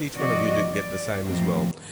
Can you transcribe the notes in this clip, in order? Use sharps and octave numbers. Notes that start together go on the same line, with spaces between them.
C3 F3 F#4 D5 D#5
D5
F2 A2 A#3 C4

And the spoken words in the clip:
each one of you do get the same as well.